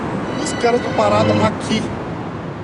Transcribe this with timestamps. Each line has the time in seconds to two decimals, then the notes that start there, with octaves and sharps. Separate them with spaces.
0.17 F#6 B6
0.64 C5 F#5
0.98 G#2 G3 A3 B5 C6 E6